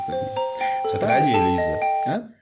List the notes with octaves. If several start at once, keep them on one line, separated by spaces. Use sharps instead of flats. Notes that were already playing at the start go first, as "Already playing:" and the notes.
Already playing: G5
C5
C5 A#5
G5
A4
G5
A4 A5
D#5
G5